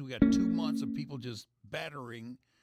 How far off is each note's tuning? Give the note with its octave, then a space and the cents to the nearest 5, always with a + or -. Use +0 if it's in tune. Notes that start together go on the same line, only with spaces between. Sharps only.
A#3 -40 C#4 +0